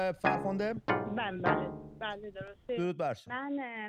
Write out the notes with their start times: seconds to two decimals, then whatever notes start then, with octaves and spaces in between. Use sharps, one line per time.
0.25 C#2 G#3 D4 G#5
0.88 B1 G#2 G3 F4 F#5
1.46 D2 D#3 G3 G#3